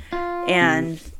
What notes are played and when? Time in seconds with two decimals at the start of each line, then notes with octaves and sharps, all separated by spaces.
0.13 F4
0.61 C3